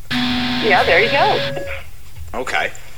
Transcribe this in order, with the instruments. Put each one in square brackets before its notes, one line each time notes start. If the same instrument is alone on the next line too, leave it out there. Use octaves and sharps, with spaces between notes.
[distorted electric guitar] D2 C3 [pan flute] B3
[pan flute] C#5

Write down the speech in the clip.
Yeah, there you go. Okay.